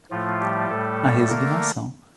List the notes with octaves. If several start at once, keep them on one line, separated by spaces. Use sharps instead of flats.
A2 F3 A3 F4
G3 G4
A2 G3 A3 A4
D3 A3 A#3 A#4